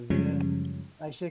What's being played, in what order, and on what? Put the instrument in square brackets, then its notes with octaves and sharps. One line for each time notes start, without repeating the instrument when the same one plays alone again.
[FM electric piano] F#2 C#3 F3 G3 G#3 C#4